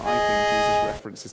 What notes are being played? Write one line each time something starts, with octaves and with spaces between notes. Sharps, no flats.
G#4 D#5